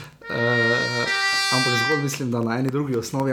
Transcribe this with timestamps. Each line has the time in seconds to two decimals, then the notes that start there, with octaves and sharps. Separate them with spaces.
0.25 A#4
1.06 G4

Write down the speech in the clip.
Uh, ampak zgolj mislim, da na eni drugi osnovi.